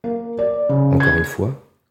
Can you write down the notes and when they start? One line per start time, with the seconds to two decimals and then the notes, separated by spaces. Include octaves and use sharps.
0.04 A#3
0.38 D5
0.69 C#3
1.00 G#6